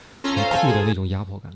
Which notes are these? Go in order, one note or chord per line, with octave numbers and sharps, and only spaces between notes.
C#4 F4 A4 A#5 C6
C5 F5
F4 A4 G#5
G#4